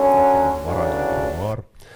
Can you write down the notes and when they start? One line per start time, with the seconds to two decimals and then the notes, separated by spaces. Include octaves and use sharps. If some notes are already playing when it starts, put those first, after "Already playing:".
Already playing: D3 F#3 C#4
0.64 E2 C#3 F#3 A3 D4